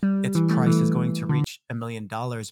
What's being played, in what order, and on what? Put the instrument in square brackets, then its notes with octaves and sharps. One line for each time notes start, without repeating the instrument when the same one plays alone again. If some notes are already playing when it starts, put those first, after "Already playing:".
[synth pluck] G3
E3
A3
E3
D3